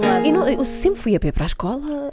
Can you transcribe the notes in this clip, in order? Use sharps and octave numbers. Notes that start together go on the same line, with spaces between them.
A#3 G#4